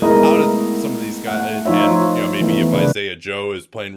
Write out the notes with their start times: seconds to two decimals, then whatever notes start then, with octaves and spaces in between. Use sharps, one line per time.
0.02 G#3 A3 B3 E4 A#4 D#5
1.27 A3 F#5
1.66 F3 D#4 F4 C#5 E5
2.41 E3 A3 B3
2.74 C#3 D4 B4